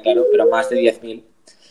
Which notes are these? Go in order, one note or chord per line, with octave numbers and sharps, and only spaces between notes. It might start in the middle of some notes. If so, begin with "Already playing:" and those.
F4
B4
G#4
A#4
C5